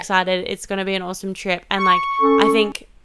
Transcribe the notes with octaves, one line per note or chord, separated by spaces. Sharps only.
C#6
C#4 A4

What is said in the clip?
excited. It's gonna be an awesome trip and like I think